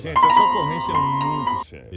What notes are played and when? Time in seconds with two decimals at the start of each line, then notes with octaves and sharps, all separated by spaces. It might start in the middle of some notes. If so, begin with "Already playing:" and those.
0.16 C6
0.23 B5
0.30 A#5
0.37 B5
0.95 C6
1.21 A#5
1.47 B5